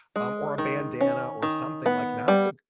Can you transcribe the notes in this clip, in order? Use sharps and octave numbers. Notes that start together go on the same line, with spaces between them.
G#3
D#3
C#4
D#3
B3
G3